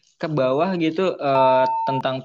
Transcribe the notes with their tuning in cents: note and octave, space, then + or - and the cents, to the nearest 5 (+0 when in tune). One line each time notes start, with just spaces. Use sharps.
A5 +45